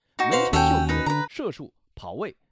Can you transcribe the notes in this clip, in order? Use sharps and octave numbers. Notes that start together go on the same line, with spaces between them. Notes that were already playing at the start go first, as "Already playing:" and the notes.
D#4 F#4
B4 C5 F5
D#2 C#4 F#4 A4 G5
D#4 B4
D3 B4 A#5